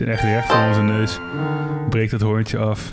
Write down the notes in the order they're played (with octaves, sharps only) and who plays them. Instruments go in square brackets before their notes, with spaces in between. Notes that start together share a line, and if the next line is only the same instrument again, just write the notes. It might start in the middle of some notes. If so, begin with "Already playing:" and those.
[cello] A#4 G5
[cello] F2 [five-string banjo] A4 C5 D#5 [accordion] F6
[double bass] D3 D#3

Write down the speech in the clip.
En echt recht voor onze neus breekt dat hoorntje af.